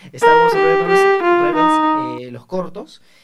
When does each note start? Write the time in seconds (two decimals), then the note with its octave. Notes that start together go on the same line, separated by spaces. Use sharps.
0.22 A#4
0.55 G4
0.88 G4
1.23 F4
1.56 D#4